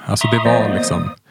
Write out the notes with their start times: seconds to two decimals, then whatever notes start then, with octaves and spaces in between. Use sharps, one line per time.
0.21 E5 A#5 C6 C#6 D#6
0.45 F3 A#3 B3 C5 D5 D#5
0.78 D#6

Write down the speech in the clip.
Alltså det var liksom